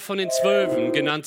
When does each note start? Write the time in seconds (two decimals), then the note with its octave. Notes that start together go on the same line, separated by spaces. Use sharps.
0.23 C5 D#5 E5
0.60 C4 D#4 E4 F#4 A#4 C5